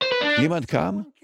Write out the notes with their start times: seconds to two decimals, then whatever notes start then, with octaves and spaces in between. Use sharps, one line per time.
0.02 C5
0.12 B4
0.21 D4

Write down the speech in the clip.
jemand kam